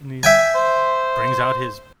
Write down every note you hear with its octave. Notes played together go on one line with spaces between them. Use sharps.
E5 G5 G#5
C5